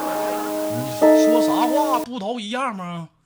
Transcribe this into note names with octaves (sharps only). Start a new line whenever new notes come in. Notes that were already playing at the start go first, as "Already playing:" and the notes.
Already playing: G#3 D#4 G#4
D#4 A4 E5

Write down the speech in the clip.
你说啥话不都一样吗？